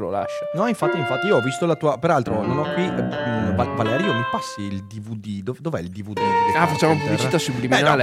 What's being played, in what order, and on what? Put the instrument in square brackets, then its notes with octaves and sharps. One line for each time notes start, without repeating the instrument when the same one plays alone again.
[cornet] D5
[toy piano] F4 D5 [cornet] F5
[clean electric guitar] G2
F3
D3
B1
D3
F#2
C#3
E4
C5
[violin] C#4 A4 [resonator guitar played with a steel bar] A#4